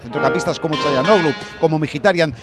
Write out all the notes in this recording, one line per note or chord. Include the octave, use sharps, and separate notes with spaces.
C3 D#3 A#3 D#4 G#4
C3 D#3 F#3 A#3 C4 C#4
G#3